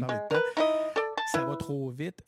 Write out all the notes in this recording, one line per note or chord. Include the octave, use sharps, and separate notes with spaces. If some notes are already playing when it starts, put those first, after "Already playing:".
G#3
A#4 B4
D#4 E4 D#5
A4 D5
A5
E4 B4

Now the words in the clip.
parler de temps ça va trop vite.